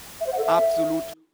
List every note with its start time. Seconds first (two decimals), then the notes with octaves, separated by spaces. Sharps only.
0.21 E5
0.26 C5
0.32 F#5
0.38 A4
0.44 E5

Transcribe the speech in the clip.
Absolut